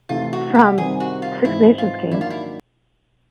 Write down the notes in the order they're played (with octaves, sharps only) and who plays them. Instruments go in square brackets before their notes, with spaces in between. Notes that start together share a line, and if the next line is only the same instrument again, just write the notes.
[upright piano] C3 E3 A3 [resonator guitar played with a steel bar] F4
[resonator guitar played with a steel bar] F#4
G4
[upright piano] C3 D#3 G3 C4 [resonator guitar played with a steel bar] G#4
[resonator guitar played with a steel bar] F#4
F4
[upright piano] G#2 E3 G#3 C4 [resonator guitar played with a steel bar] E4
[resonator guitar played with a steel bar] F4
[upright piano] D#3 F#3 A#3 D4 F#4 [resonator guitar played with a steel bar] E4
[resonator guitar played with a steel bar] F4
E4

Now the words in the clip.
from Six Nations came.